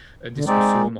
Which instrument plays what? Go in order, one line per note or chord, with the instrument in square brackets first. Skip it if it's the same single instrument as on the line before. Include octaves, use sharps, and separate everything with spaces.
[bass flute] D3
[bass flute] G#3 [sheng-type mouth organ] C4 D#4 D5